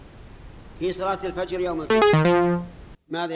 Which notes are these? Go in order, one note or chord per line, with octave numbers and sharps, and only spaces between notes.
A3
G#4
D#3
F3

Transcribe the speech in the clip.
في صلاة الفجر يوم الجمعة ماذا